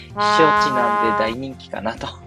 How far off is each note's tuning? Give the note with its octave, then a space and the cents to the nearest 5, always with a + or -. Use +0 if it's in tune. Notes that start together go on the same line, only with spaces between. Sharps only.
G#3 +15
G#3 -5